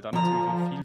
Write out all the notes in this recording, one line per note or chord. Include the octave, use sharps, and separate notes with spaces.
D3 F3 A#5